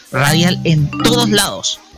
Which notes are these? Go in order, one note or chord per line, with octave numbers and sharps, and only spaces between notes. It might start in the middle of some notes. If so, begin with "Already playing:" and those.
C3 G3
D4
C3 G3 D#4